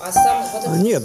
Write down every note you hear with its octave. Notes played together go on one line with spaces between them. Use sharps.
G5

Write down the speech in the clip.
а сам вот это Нет,